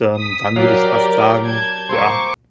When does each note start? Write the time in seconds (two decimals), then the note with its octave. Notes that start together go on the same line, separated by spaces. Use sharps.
0.15 D#6 B6
0.56 F#3 G4 A#4 D5 F5
1.45 A5 G6 G#6
1.89 A#3 C4 C5 C#6 D6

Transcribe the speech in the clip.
ähm, dann würde ich fast sagen, ja,